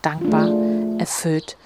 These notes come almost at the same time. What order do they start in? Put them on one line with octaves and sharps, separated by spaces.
F3 F4 D4 A3 G#4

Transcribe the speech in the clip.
dankbar, erfüllt